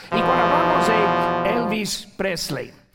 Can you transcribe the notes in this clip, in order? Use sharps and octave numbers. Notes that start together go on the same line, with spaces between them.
E2 B2 F3